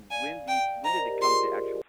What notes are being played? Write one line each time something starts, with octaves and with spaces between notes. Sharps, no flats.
D5 F5 G#5
G5
C5 D#5 A#5
A#4 D5
G4 A#4
F4 G#4 C6